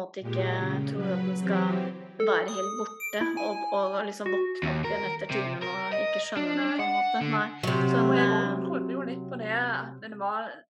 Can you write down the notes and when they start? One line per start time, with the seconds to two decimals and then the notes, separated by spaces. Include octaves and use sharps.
0.21 A#2 G#3 G4
0.58 C#3
0.94 F#3 B4
1.39 E3 F#3 C4 G4
2.20 A4
2.48 D#6
3.00 D7
3.21 E4
3.37 G#5
4.26 F#4
4.63 D#2
4.84 A#4
5.31 C3
5.63 A#4
5.93 D#5
6.37 D4
6.79 F#5
7.21 D3
7.63 C3 F#3